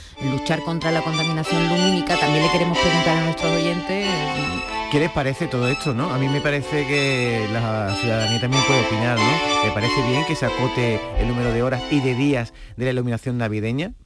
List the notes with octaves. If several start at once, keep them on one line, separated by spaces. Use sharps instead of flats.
D4 A4 D6
B5
C4 E4 G4 C6
D6
D4 G4 E6
F#6
D4 F#4 A4 E6
C6
C4 E4 G4 B5
D4 G4 D6
C4 F#4 A4 F#6
E6
A3 E4 A4
A3 C4 G4
E6
B3 D4 F#4 A4
F#6
C4 F#4 A4
E6
C4 G4
D4 G4 E6
F#6
C4 E4 A4 D6
D4 F#4 A4 C6
D6
D4 F#4 A4 C6
B5
B3 E4 A4 C5
D5
A3 C4 F#4
E5
C4 E4 A4 F#5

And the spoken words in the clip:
luchar contra la contaminación lumínica. También le queremos preguntar a nuestros oyentes. Mm, ¿Qué les parece todo esto, no? A mí me parece que la ciudadanía también puede opinar, ¿no? ¿Le parece bien que se acote el número de horas y de días de la iluminación navideña?